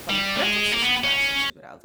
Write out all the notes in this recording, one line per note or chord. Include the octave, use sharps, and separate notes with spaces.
G3
A3
G#3
A#3
B3
C#4